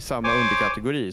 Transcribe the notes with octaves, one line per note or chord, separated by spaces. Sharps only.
C5 C#5 G#5 D6